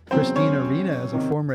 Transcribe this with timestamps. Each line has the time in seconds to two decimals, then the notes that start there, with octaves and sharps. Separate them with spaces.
0.11 E2 C#3 F#3 C4 C5
0.36 C#4 C#5
1.13 C3 D#3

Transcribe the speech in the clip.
Christine Arena is a former